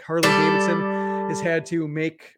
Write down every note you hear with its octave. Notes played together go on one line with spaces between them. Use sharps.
G3 A4 D5